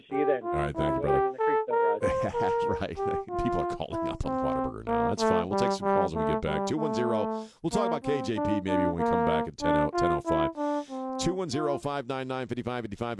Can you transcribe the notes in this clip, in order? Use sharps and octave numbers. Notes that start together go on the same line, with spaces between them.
G4
F4
E4
G4
A4
A#4
C5
A#4
G4
F4
E4
C4
A#3
A3
G3
G3
A3
G3
A3
A#3
C4
D4
D4
A#3
D4
F4
E4
D4
C4
F4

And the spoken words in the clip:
see you then. All right, thank God you, brother. And the creek don't rise. right. People are calling up on Whataburger now. That's fine. We'll take some calls when we get back. 210. We'll talk about KJP maybe when we come back at 10, 10.05. 210-599-5555.